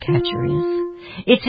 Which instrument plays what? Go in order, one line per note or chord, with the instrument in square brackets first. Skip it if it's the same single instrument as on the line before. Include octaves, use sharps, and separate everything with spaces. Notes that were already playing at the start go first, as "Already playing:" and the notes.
[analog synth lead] F4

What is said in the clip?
catcher is. It's